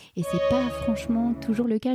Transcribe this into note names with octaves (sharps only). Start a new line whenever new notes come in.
D2 C#3 E3 C#5 D#5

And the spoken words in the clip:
et c'est pas franchement toujours le cas.